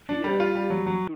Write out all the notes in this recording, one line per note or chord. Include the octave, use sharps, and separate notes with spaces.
D4
G3
F4
G3
F#3
F#3